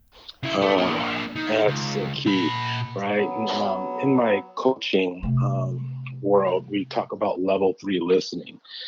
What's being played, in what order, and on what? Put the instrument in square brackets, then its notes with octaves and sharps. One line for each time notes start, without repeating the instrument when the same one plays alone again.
[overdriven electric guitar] C#3 E4
A3
A#3 D4
D#3
C#2
A#2 B5
[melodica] F#3 B3
[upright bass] C3 A3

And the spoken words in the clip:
Uh, that's the key, right? Um, in my coaching um, world, we talk about level three listening.